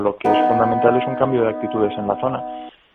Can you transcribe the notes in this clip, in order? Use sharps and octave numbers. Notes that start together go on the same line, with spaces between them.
B3 D#4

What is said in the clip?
Lo que es fundamental es un cambio de actitudes en la zona.